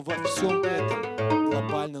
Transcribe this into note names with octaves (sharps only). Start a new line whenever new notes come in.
E3
C#5
D#2
G4
F#3
A2
A#3
B3
A2
D#4
A2
G4